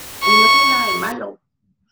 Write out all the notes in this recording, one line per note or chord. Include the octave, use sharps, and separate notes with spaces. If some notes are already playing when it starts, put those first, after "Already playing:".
C#6